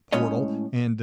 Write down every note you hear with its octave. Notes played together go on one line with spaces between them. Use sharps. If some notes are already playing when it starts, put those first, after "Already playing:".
A2 G#3 C#4 C#5 D#5